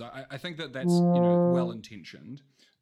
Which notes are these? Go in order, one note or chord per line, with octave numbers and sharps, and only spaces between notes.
F3